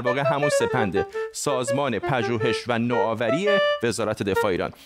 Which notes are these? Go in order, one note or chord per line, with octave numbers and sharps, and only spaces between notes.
D5
E5
D5
C#5
A#4
A4
G4
G4
A4
A4
C#5
F4
G4
A4
A#4
E5
D5
A#4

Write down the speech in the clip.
واقع همون سپنده سازمان پژوهش و نوآوری وزارت دفاع ایران.